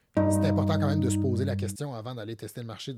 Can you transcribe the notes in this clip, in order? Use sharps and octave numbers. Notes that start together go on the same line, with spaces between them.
G2 D#4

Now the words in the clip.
c'est important quand même de se poser la question avant d'aller tester le marché, de